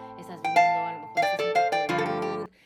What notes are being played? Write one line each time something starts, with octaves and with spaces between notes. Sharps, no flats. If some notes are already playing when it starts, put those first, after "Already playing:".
Already playing: A2 C4
G5
F5 A5
F5
D5 G5
A4 D5
C5 F5
D5 G5
G2 D3 F3 F4
A4
G4
G4